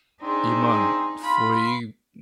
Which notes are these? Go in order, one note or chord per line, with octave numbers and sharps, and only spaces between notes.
C4 D4 D#4 G#4
F4 B5